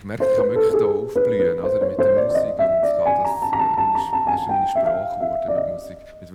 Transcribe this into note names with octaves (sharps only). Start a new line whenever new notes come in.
C5
B4
A4
A4
G#4
B4
B4
C5
C#5
C5
D5
D5
D#5
E5
D5
G#5
A#5
A5
A#5
A5
A5
A#5
A5
G#5
A5
G5
E5
F5
E5
D5
D#5